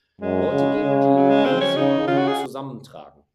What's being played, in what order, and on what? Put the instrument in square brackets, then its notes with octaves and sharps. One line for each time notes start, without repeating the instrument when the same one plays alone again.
[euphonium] F#2 [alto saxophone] G#3
[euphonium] C#3
C#3
[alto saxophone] F#3
G#3
C4
C#4
[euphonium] C#3 [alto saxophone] D#4
[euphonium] C#3 [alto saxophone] F4
[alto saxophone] F#4
G#4